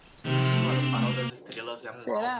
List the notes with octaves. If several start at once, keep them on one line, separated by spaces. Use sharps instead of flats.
C3 D#3
F3
A3
C3 C4
D4
C4
A3
A#3